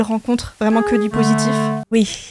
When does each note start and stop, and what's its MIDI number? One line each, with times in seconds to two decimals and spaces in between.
0.71 1.03 68
1.12 1.80 50
1.12 1.80 57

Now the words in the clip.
rencontres, vraiment que du positif? Oui,